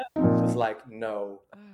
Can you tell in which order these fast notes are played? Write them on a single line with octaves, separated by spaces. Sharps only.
D#4 C4 F3 A#2